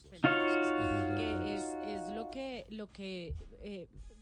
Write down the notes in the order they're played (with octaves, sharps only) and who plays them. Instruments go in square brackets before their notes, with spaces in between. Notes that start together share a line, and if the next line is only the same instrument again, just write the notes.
[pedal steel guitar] D#4 F4 F#4 C#5 F5